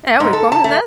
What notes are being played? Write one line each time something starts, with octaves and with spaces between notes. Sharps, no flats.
G#2
A4
A5
A3